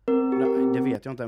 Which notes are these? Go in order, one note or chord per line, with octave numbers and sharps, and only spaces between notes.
C4 A#4
G4
A#4
C4